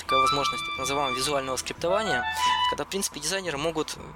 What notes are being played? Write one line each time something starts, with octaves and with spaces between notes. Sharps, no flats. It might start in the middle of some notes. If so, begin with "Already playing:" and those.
D6
E6
D6
E5
F#5
A5
B5
A5
B5